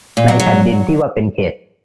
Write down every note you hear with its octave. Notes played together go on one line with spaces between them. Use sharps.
A#2
F#3
F#3